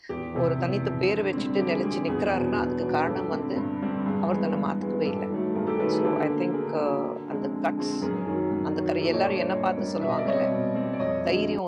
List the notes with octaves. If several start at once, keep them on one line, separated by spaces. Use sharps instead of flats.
E2 G4
C3 F3
E2
C3 F3
D3
G3 C4
D3 G4
G#4
G3 C4 G4
E2 G#4
B2 F#3 B3 D4
E2
B2 F#3 B3 D4
G2 G4 A4
D3 G3 C4
G2
D3 G3 C4
G2 G#4
E3 G#3 B3
G2
E3 G#3 B3
G2 G4 A4
D#3 F#3 A3
G2 G#4 A#4
G4 A4
D#3 F#3 A3 A4 B4
G#4
D3 G4 A4
F#3 A#3
D3 G#4 A#4
F#3 A#3
D3
F3 G#3 C4
D3
F3 G#3 C4
F#2 G#4 A#4
D#3 F#3
F#2
D#3 F#3
A#2 G4 A4
C#5 D#5
G3 A#3 D4 C#5 D#5
C5 D5
A#2 C#5 D#5
G3 A#3 D4
B2 E5
D#5
D5
G3 C4 C#5 D#5
B2
G3 C4
D5
F2 C#5 D#5
D3 F#3 A3 C#4